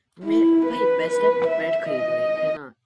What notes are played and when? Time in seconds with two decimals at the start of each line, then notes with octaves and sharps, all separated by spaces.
0.24 E4
0.66 B4
1.07 B4
1.48 E5
1.90 D#5